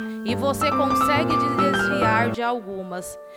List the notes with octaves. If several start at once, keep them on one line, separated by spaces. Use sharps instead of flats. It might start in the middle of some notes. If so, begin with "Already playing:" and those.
Already playing: A3 G6
G2
E6
C4 D6
D6
E6
A#2
D6
G3 E6
G6
F6
A2 E6